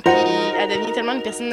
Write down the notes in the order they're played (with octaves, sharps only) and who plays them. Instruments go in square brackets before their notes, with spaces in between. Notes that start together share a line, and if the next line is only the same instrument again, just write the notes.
[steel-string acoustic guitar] D#4 F#4 D#5 [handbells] F4 C5 F#5 [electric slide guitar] A#4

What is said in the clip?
Puis elle devient tellement une personne.